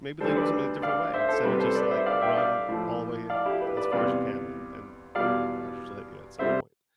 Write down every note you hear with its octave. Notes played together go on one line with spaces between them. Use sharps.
D2 D3 G3 A4 C5
B4 D5
D5 F5
C5 E5
A4 C5
C2 C3 G3 G4 B4
A4 C5
B4 D5
C5 E5
D5 F5
E5 G5
D5 F5
A2 F3
D5 F5
E4 G4
G4 B4
B4 D5
E2 C3 G3 D5 F5
E2 B2 G3 D5 F5
C3 G3 C5 E5